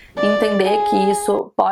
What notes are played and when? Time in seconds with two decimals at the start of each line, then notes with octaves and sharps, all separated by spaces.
0.17 D5
0.64 G#4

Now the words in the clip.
entender que isso